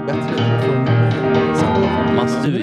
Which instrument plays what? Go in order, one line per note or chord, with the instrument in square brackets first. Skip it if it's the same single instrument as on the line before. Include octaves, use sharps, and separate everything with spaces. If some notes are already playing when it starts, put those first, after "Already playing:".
Already playing: [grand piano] D#3 A#3 D#4 G4
[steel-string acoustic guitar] C3 [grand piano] D#3
[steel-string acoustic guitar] C3
A#2
[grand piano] A#3 D#4 G4
[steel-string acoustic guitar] C3
[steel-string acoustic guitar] A#2 [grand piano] D#3
[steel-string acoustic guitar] C3
[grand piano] A#3 D#4 G4
[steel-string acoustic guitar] D#2 D#3
[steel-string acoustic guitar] F2 F3 [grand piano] D#3
[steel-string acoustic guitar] G3
F2 F3
[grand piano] A#3 D#4 G4
[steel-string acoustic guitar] C3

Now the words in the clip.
är bättre från eh, sanden från Mats, Ja, du,